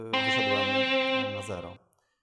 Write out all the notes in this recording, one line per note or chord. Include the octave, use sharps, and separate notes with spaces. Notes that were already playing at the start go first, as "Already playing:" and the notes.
C4